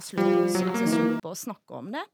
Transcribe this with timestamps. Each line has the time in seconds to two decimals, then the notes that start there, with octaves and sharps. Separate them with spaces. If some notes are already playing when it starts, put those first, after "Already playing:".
0.17 F3 G3
0.55 F#3
0.74 A#3
0.85 D#3
0.92 E3 A#3